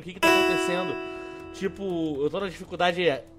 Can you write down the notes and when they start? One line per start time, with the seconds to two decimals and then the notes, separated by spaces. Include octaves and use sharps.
0.23 E4 F#4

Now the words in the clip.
o que que tá acontecendo? Tipo, eu tô na dificuldade